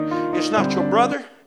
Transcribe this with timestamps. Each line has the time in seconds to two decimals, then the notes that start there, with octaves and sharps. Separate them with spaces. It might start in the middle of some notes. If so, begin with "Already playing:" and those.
Already playing: D#3 A#3 D4 D#4
0.11 F4
0.33 D#4
0.56 D3 G3 C4 D4
0.80 D4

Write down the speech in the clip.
it's not your brother.